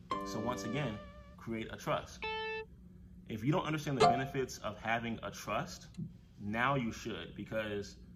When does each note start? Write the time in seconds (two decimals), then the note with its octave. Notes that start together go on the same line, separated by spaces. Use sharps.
0.11 G2 D5 C6
2.24 A4
4.00 G#4 A4 C5 D5 F5 F#5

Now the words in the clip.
So once again, create a trust. If you don't understand the benefits of having a trust, now you should because